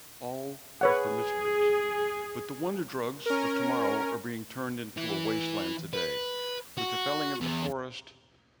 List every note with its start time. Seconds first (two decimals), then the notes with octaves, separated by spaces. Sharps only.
0.81 G#4 B4 C#5 F#5
3.26 C#4 A#4
4.97 E3
5.93 B4
6.77 F#4
7.41 E2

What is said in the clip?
all of her mysteries. But the wonder drugs of tomorrow are being turned into a wasteland today. With the felling of the forest,